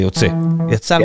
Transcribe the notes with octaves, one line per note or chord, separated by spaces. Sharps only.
E3
E3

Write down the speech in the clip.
יוצא. יצרנו